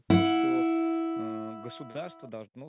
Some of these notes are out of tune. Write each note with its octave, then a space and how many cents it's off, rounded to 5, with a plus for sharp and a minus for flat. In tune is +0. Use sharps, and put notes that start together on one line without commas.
E4 +0 F#5 -20